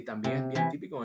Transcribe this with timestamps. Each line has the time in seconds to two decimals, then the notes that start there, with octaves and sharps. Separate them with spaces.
0.24 C3
0.55 C3 E3